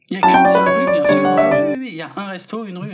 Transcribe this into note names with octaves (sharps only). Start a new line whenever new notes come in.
F#3 C#4 E4 A5
G5
D5
B4
C#5
D5
D5
D3 G3 D4 C#5
F#5
E5
D5